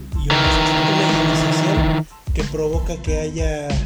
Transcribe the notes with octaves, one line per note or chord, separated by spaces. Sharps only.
D#3 E3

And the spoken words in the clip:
ionización. una ionización que provoca que haya